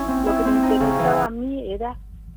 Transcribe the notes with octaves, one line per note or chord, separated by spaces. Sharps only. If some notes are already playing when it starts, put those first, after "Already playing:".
Already playing: C#4 E4
C4
E4
C4
D#4
C#3
E3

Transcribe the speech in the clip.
lo que me interesaba a mí era